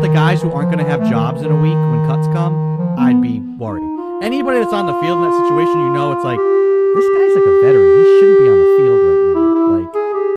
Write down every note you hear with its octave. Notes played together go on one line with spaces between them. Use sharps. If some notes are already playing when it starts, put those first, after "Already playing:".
Already playing: D#3
E3
F3
E3
A3
D#3
E3
D#3
F3
B3
D#4
F4
G4
G4
E4
E4
G#4
G4